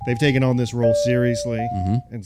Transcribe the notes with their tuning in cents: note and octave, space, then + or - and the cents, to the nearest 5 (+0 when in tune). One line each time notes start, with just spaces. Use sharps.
G5 +45
D5 -10
F5 +40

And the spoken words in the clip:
they've taken on this role seriously, Mm-hmm. and